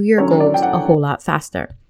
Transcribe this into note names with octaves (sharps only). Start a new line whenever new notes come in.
D3 F#3 C#4 C#5
D5
G5
F#5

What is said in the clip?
your goals a whole lot faster.